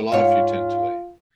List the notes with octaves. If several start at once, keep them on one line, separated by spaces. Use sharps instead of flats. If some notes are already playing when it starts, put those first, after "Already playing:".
G#2 F4 C#5 F5